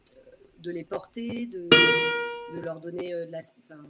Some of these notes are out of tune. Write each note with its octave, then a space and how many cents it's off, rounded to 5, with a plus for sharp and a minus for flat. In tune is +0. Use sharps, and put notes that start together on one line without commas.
A#4 +30